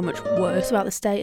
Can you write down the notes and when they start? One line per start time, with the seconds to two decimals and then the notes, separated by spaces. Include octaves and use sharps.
0.03 A#4
0.14 D#5
0.25 D5
0.36 D#5
0.47 C4